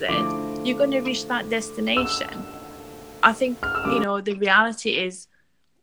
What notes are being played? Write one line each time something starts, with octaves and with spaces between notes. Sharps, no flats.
D3 F3 A3 E4 D6
E6
F6
E6
D3 G3 A#3 C#4 D6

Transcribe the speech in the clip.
it, you're going to reach that destination. I think, you know, the reality is